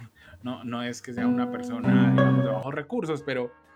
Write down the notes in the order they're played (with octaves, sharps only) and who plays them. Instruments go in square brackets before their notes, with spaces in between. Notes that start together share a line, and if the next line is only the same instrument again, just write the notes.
[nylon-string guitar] B3
C3 G3 B3
[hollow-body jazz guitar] C#5